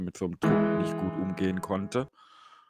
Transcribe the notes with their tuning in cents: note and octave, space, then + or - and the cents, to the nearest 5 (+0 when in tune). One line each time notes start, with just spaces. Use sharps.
E3 +0 G#3 +0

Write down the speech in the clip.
mit so einem Druck nicht gut umgehen konnte.